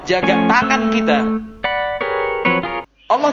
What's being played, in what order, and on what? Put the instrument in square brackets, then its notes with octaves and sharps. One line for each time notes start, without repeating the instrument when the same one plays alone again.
[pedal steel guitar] F3 A3 C#4 G#5
A3 E6
D5 F#5 B5
G4 G#4 A#4 B4 C#5
F3 F#3 C4 B4 C#5
F4 G#4 A#4 C#5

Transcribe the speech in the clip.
jaga tangan kita. Allah